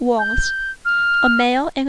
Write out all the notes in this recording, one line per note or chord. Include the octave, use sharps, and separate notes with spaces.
G6
F6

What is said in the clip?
once. A male and